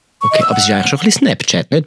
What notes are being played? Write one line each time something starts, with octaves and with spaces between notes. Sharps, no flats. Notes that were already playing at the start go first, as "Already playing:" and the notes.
C#6
D#5
E6
F#5